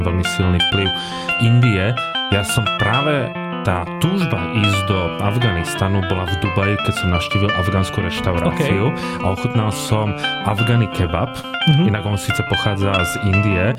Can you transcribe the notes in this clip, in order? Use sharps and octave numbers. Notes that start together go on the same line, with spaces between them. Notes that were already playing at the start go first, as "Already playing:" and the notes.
Already playing: A3
F3
F3 F5
C4
C4 G5
F3 F5
G5
F3
C4
E3 F5
C4
A3 F5
C4
E3 E5
C4 G5
A3 F5
E3 F5
F3 E5
B3 D5
E5
F3
F3
F3
B3
F3
F3
E3
E3
B3
E3
E5
E3 D5
E3
B3
E3
B3 F4
D3
F4
G3 E4
B3
E4
D3 F4
D3 G4
B3 C5
D3 D5
A3 E5
C4 F5
D3 D5
D3 D5
A3 D5
D3
D3
A3
B3
B3
F3
B3
F3
B3
B3
B3
C4
D3
D3
D3
C4 G5
G3
C4 F5
C4
E3
C4
C4
C4
F5
C4 G5
E3
E3
C4
D3 F5
D3
G5
D3
C4
E5
D3 F5
D3
D3 E5
A3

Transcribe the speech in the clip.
veľmi silný vplyv Indie. Ja som práve tá túžba ísť do Afganistanu bola v Dubaji, keď som naštívil afgánsku reštauráciu okay. a ochutnal som afgany kebab, Mm-hmm. Inak on síce pochádza z Indie,